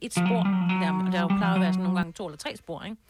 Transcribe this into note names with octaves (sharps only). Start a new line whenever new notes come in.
F3
F#3
F3
G3
F#3
F3
F#3
G3
F3
F#3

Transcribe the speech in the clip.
et spor nærmest. Og der jo plejer at være sådan nogle gange to eller tre spor, ikke?